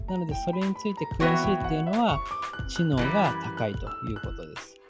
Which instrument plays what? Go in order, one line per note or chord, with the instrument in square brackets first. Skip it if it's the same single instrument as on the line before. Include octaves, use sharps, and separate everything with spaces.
[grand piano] A#5
G5
B5
B5
A#5
[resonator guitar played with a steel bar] E3 B3 F#4 C#5 [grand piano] G5
[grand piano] G5
F#5
E5
C#6
D6
F#6
F#6
[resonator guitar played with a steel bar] F#2 E3 G3 [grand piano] F#6
[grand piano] F#6
F#6
E6
F#6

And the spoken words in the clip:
なのでそれについて詳しいっていうのは知能が高いということです。